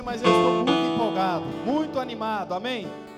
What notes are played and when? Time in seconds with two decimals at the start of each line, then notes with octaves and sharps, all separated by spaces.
0.25 F3 A3 C5
0.67 E3 B3